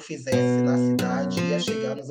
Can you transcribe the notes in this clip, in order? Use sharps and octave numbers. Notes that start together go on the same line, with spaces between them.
B2
F#2
F3
A3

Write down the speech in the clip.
fizesse na cidade ia chegar nos